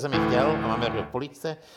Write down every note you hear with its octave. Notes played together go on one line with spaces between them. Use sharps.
D2 A2 E3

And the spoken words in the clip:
jsem je chtěl a mám je v poličce,